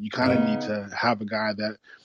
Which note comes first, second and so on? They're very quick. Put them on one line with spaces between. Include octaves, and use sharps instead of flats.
C#3 D#4 B3